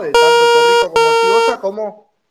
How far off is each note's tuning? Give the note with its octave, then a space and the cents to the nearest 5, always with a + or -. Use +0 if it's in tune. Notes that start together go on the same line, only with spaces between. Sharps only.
A#4 +20
A#4 -25